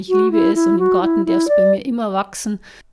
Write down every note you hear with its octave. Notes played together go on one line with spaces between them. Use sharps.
F#4
E4
E4
F#4
E4
E4
D5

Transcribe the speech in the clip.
Ich liebe es und im Garten darf es bei mir immer wachsen.